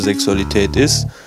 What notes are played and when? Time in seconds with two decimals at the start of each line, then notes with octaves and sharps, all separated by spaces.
0.03 C#4
0.34 D2
0.76 D1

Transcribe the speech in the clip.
Sexualität ist